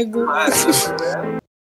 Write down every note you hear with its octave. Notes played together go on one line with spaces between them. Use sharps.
G#3
C4 E4 G4 A#4
E3
A3 C4